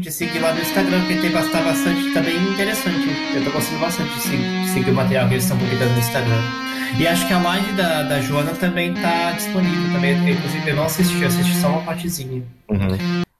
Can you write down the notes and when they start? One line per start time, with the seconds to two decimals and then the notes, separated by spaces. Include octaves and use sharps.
0.22 A#3
0.38 C4
0.55 D#4
0.72 C#4
0.89 D#4
1.56 C#4
2.23 C4
2.91 C#4
3.07 D#4
3.24 C#4
3.41 C4
3.58 A#3
4.25 F#3
5.60 A#3
6.27 C4
6.94 C4
8.95 G#3
9.63 F3
10.31 D#3
10.99 F3
13.00 F3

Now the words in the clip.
de seguir lá no Instagram, porque tem, tá bastante, tá bem interessante. Eu tô gostando bastante de, segui- de seguir o material que eles estão publicando no Instagram. E acho que a live da, da Joana também tá disponível também. Inclusive, eu não assisti, eu assisti só uma partezinha Uhum.